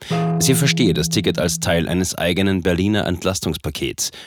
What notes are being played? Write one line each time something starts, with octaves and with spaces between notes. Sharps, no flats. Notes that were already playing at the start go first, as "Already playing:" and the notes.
E3 G#4 F5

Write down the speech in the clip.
Sie verstehe das Ticket als Teil eines eigenen Berliner Entlastungspakets,